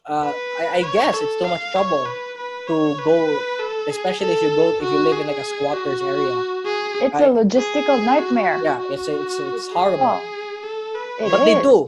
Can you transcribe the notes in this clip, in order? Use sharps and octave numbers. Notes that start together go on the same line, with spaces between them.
B4
C#5
A4
F5
C#5
B4
B4
C#5
B4
A4
G#4
A4
F#4
G#4
F#4
G#4
G#4
F#4
F#4
G#4
A4
B4
C#5